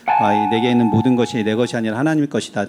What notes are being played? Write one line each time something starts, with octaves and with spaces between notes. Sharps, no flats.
F#5 G#5 A5